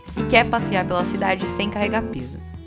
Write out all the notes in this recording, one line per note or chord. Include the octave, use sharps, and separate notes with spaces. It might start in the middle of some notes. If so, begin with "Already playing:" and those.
G2 D3 A3
G2 D3 G3 A#3 E4
A#2 G3 A#3 D4
A#2 F3 A#3 F4
A#2 A3 C4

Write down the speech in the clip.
e quer passear pela cidade sem carregar peso.